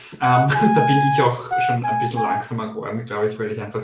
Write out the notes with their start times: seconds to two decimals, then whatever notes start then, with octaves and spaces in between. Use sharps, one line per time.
0.22 F#5
0.55 G#5
1.51 F#5
1.84 G#5
2.16 G#5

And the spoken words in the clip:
Ähm, da bin ich auch schon ein bisschen langsamer geworden, glaube ich, weil ich einfach